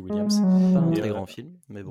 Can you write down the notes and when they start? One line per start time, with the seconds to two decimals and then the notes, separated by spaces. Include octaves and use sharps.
0.10 G#3
0.26 G#3
0.43 F#3
0.60 F#3
0.77 E3